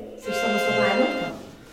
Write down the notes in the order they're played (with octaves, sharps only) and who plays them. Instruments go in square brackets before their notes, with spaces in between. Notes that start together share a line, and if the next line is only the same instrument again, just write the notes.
[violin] C5 F5